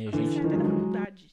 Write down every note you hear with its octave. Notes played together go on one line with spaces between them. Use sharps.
D3 E3
D#3 F3
F#3 G#3
F#3 G#3